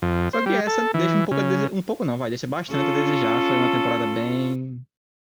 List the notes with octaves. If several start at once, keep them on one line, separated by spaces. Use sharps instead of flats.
F2
C5
G3
A4
E3
C#3
C#4 F4 A4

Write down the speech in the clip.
Só que essa deixa um pouco a dese... um pouco não, vai, deixa bastante a desejar. Foi uma temporada bem